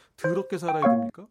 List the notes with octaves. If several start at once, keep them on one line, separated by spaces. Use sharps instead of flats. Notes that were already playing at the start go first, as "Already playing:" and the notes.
C5
G5
A#3 C#5 F5 C#6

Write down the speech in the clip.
더럽게 살아야 됩니까?